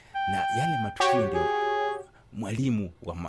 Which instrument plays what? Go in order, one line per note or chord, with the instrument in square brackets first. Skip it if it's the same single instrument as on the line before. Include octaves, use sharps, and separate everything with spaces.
[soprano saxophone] G5
[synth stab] F#4 G4 C#5
[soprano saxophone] G#4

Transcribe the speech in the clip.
na yale matukio ndio mwalimu wa,